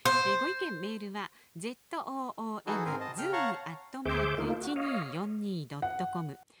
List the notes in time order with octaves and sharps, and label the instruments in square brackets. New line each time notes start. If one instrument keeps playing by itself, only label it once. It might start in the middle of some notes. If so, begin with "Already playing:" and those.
[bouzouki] C5
[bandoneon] E3 D#4 E4 F#4 G#4 A4
G#2 C4 A#4 C5 G#5
D#5 A5
C#3 G5 F6
C#5 F5 F#5 A5 A#5 C#6
[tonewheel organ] D2 G#4 C5 E5 D6 G6
A3 A#3 D#4 F4
F#4
C#5 D#5 F5
[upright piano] F#5